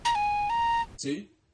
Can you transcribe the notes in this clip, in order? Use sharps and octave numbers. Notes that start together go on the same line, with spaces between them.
A#5
G#5
A#5